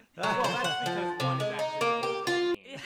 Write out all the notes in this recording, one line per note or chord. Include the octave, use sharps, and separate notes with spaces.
F#3
C5
F#5
F3
C3
G#3
D#4
A#3
G4
F4